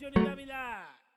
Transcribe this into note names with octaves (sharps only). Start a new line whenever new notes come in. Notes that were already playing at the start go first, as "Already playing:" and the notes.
F#3 A3